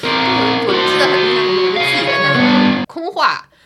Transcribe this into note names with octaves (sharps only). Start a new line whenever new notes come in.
C4 A#4
F#4 C5
G#4 F5
C#5
G2 B3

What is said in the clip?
对我我记得很印象很深，我就自己在那里空空画。